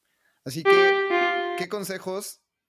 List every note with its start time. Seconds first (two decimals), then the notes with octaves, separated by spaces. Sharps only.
0.66 G4
1.11 F4